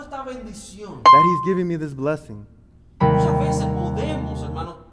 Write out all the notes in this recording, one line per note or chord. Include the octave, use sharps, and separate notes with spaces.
C6
D#2 C3 G3 B5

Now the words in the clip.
esta bendición. that He's giving me this blessing. Muchas veces podemos, hermanos,